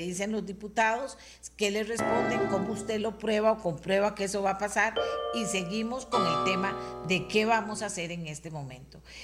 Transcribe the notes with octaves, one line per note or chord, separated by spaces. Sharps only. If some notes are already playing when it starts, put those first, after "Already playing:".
C#2 A2 G4 E5
A#4 C5 D5 F5
B2 G#4 D5 E5 C#6 D6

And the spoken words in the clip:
dicen los diputados, qué les responden, cómo usted lo prueba o comprueba que eso va a pasar y seguimos con el tema de qué vamos a hacer en este momento.